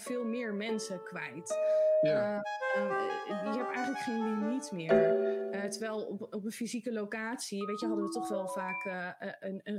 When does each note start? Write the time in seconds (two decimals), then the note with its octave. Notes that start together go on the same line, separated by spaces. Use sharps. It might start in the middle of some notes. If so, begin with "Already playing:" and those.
0.06 C#5
0.69 A4
1.50 D#5
2.45 G#5
2.61 C5
2.90 G4
3.09 G#5
3.30 D#5
3.45 C#4
3.59 G4
3.76 F#5
3.95 G#5
4.20 A4
4.41 D4
4.89 A3 F#4 G4 B4 C#5 E5
7.61 D#6
7.82 E4
8.01 C#6
8.15 F#5
8.32 C#5
8.49 B5
8.69 D7